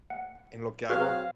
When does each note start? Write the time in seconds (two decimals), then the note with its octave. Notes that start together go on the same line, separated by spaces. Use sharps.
0.10 F#5
0.90 F#3 C4 F#4 G#4 B4 F5